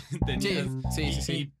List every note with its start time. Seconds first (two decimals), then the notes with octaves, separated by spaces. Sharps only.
0.21 A#1
0.36 G3
0.50 F#3
0.66 C3
0.84 B1
1.03 C2
1.28 E3